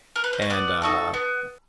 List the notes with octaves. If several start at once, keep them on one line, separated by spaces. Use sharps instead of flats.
A#4
B4
C5
C#5
B3 D5
D#4 F#4 A4
B3